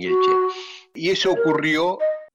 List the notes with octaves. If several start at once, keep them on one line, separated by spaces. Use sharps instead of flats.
F#4
C#5
A#4
D#5